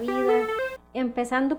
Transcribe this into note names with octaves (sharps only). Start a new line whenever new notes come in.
G4
A4
A4
C5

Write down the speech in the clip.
vida, empezando